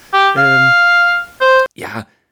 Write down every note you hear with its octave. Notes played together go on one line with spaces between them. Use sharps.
G4
F5
C5